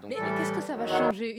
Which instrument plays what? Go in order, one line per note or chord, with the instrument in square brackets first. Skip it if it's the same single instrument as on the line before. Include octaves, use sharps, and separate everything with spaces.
[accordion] A2 E3 G3 A4
E2 D#3 F#3
F#5